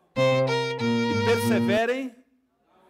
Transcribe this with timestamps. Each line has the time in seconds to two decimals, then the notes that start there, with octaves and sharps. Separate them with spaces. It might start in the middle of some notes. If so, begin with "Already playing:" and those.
0.17 C3 C5
0.48 A#4
0.80 A#2 A#4
1.11 G#2
1.43 A#2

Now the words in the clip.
E perseverem.